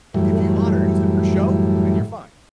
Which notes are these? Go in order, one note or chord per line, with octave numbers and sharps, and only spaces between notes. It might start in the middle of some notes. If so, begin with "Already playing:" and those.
F#2 A2 E3 G3